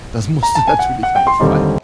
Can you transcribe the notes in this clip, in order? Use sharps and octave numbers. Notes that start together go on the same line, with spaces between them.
A#5
A5
G#5
F#5
F#5
G5
C6
D#2 D3 G3 C4 D#4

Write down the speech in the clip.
Das musste natürlich auffallen.